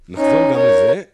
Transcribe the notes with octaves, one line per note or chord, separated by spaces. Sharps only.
C#4 D#4
A#4 C#5